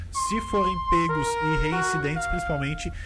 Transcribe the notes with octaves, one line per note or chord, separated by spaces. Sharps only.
C6
A#4
F#4
F5